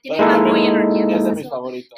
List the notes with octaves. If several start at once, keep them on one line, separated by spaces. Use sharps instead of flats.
G#3 A#3 D#4 E4 A4